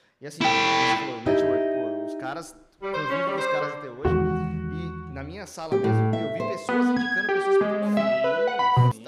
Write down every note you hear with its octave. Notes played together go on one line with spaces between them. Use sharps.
E4 G5
D#4 E4 G4 E5
G3
C5
C#4
G3
C5
D3
E2 D#3 G#3 F#4
G4
A2
E5
C5
B3
G#6
G4
G#3
E5
B4
F#5
B5
B2